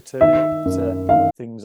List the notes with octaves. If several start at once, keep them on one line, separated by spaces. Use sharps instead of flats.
D#3 E5
F#2
D#3 F5